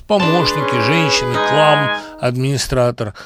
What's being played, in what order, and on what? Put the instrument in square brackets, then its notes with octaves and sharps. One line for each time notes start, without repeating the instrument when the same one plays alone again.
[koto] D4 A5 [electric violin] G#4 B4 [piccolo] C6
[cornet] C#4
[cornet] G#3 [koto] D#4 [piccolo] G#5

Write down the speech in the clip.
Помощники, женщины, клам, администратор.